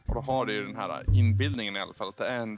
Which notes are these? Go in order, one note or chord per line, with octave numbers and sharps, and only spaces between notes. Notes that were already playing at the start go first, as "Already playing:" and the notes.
C#3
C3
G2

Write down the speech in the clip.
Och då har du ju den här inbildningen i alla fall att det är en